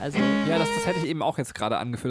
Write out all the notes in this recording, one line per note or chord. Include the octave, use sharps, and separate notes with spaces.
G#3 C#4
A#4